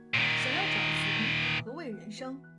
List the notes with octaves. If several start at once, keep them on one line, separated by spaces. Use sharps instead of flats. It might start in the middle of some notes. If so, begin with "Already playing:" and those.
A#2 D#3